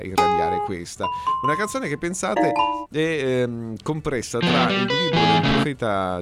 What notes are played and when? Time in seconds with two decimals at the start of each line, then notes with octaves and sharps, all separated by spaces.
0.18 G#4
1.03 B5
1.27 C6
1.44 C6
2.36 D#4 E4 D5 F5
2.56 A5 B5
4.43 F3 B3
4.70 G3
4.90 B4
5.13 E3 G#4
5.43 C#3 A3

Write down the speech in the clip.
irradiare questa. Una canzone che pensate è ehm, compressa tra il libro del profeta